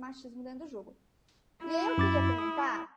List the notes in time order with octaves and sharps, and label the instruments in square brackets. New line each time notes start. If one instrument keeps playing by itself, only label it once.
[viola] E4
[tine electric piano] F#2 D6 A6
D#6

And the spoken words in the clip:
machismo dentro do jogo. E aí eu queria perguntar,